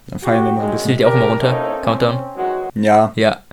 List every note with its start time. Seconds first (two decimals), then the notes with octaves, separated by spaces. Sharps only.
0.23 F#4 G4
0.57 A#1 F#2 D#3 F#3 G#3
1.04 C#4 D4 G4 A#4
1.40 A#3 C4 C#4 D#4 E4 A4
1.82 C4 C#4
2.36 D#3 E3 F#3 G#3 F#4